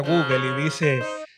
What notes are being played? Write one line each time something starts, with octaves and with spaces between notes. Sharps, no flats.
C#3 F3
C#5
C5
D#4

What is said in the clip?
Google y dice